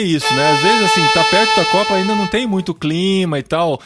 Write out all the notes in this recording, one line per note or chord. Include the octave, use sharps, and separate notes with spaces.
A4 A5